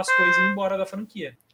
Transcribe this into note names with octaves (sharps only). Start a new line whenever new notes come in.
C5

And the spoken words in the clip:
as coisas e ir embora da franquia.